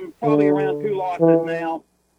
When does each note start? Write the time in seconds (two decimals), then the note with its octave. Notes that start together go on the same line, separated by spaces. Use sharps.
0.25 D3
1.20 E3